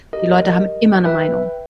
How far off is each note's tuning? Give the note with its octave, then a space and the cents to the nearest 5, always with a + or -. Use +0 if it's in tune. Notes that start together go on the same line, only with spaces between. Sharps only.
G4 +0 A#4 +0 D#5 +0
B4 +0 E5 +0 G5 -5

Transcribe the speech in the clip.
die Leute haben immer eine Meinung.